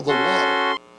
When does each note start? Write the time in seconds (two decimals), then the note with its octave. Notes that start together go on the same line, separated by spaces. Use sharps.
0.08 C#4 F#4 A4 C6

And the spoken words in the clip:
the water